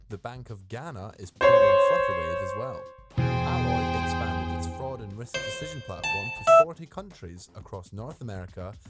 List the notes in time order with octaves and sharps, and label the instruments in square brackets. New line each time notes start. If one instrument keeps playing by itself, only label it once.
[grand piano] C5 C#5 C6
[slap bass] E2 G2 E3 [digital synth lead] B2 [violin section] G#4 C5 G5
[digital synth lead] G6
[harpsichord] C5
A5
[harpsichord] E5 [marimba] E6